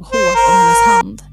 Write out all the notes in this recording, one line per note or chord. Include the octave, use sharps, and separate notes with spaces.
C5
A#4